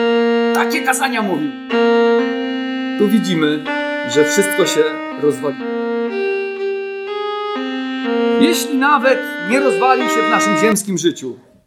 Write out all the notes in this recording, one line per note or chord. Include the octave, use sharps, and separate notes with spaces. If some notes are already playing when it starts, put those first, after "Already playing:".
Already playing: A#3
C4
A#3
C4
D4
D4
D#4
C4
A#3
G4
G4
G#4
C4
A#3
C4
D4
G4
D#4